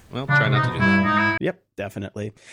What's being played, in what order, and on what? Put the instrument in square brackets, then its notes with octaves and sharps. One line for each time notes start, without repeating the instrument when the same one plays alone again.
[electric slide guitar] C#3 [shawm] D4
[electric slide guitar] C3
[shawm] D#4
[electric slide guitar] B2
[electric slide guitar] G2 [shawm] E4
[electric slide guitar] G#2 [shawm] D#4
[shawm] E4